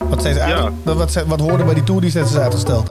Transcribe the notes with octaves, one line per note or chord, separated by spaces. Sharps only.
D2
D2
D#2
D2
C3
A2
A2
B2
G2
F2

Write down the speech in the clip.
Wat, steeds Ja. uit, dat, wat, wat hoorde bij die tour die steeds is uitgesteld.